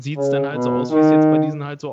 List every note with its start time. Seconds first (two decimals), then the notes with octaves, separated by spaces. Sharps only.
0.16 C#3
0.53 B2
0.91 D#3